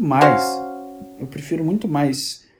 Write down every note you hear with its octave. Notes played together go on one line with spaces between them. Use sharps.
C#4 F#4 C5 F5